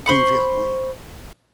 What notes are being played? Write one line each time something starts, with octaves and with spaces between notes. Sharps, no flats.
C5 B5 C#6